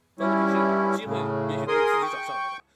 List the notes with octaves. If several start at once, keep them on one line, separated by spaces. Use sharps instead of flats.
G2 G3 C#4 E4
A2 C#3
G#4 A#4 C6 D#6
G5 C#6